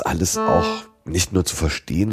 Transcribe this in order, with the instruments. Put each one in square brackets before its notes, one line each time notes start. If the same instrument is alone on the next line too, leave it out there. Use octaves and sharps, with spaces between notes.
[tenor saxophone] A3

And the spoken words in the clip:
alles auch nicht nur zu verstehen,